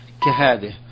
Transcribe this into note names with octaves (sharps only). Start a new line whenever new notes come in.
B5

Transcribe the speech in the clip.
كهذه